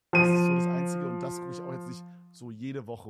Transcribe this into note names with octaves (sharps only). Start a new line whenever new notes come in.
F3 D#7